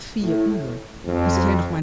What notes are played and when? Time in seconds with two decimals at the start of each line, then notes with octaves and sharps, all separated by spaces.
0.21 A2
1.05 F2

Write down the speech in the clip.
vier uur. En ze zijn nog maar